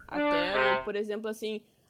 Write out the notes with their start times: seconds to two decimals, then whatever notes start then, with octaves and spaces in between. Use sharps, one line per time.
0.15 D4
0.53 C3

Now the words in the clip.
Até, por exemplo, assim,